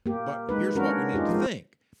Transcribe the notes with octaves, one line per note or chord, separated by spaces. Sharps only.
A#3 G4
G#3 D#4 B4
C#4 D4 F#4 A#4
D#4 F4 G4 G#4
F3 G#3 A#4